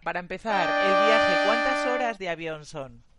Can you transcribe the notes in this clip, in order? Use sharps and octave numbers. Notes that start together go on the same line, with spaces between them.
D4 D5 D#5 G5